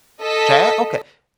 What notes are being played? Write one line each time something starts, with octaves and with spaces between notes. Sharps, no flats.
A4 D#5 B6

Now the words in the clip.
C'è? Ok.